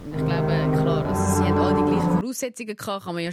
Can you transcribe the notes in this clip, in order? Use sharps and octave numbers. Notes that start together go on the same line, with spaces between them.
C#2 C3 D#3
F#2 D3 G3
F2 D3 F#3 B3